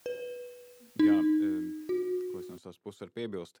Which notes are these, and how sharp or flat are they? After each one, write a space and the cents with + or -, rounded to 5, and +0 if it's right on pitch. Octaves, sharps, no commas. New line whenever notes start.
B4 -10
D#4 -5
F#4 -30